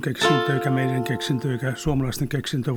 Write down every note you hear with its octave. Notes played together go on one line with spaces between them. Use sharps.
F4 A4 A5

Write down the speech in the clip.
keksintö eikä meidän keksintö eikä suomalaisten keksintö,